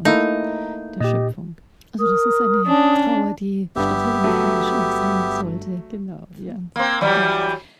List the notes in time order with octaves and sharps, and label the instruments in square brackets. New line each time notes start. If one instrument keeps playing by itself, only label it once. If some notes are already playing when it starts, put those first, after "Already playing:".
[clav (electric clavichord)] A3 A#3 E4 [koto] D#4 [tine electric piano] A#5
[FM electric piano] A#2 [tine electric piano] G4 D#5
[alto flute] A#4 [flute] D#6
[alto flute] C#4 [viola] D4
[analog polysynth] G1 G2 [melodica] B3 G4 E5
[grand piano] F#3 A3
[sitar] A#3 C4
E3 F#3 G3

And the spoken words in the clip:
und der Schöpfung. Also das ist eine Trauer, die Stachel im Fleisch auch sein sollte. Genau. Für ja. uns. Ja.